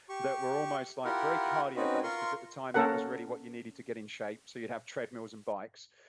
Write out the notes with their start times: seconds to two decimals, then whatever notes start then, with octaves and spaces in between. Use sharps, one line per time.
0.09 G4 C#6
1.04 E4 F4 G4 A#4 F#5
1.76 C4 C#4 D#4 F#4 B4
2.03 F4 A#4 C6 C#6
2.74 A#3 C#4 A4 A#4 F#5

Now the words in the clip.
that were almost like very cardio based because at the time that was really what you needed to get in shape. So you'd have treadmills and bikes.